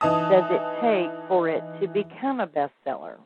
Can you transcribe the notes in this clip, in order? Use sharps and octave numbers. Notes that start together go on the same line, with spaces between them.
E3 D#4 A5 D#6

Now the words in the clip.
does it take for it to become a bestseller?